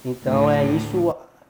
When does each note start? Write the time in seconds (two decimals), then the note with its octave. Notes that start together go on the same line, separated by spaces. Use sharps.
0.24 D2 A2